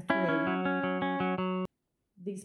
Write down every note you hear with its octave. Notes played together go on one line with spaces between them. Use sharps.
C#4 E4
C#4
F#3
C#4
F#3
C#4
F#3
F#3